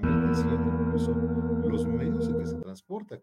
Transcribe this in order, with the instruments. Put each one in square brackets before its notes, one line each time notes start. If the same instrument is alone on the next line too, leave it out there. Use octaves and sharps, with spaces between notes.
[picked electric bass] E2 [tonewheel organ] A#3 A#4